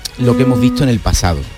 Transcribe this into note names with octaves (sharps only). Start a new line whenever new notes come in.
B3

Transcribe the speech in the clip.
lo que hemos visto en el pasado